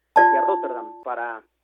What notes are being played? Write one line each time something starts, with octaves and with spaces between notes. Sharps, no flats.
F4 D5 A5